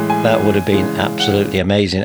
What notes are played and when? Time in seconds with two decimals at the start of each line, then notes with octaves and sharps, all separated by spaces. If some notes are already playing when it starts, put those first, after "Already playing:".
Already playing: A2 E3 G#3
0.10 G#5
0.72 C#3 E3 G#3
1.20 F#5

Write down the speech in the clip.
That would have been absolutely amazing.